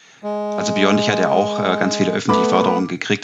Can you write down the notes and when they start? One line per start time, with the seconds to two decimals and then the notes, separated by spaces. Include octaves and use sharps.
0.23 G#3
2.29 A3 B3 B4 B5 D6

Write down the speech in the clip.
Also Biontech hat ja auch äh, ganz viele öffentliche Förderungen gekriegt.